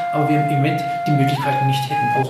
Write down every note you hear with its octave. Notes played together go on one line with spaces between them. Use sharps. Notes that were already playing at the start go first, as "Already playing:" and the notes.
Already playing: F5
B5
G#5
G#5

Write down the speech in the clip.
aber wir im Moment die Möglichkeiten nicht hätten aus